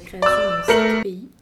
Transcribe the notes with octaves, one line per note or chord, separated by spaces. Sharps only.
D5 E6
A3 A#4 C#7 F#7